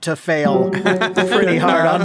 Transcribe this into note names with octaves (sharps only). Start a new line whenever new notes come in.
G3
F#3
F#3
F#3
A3
B3
C4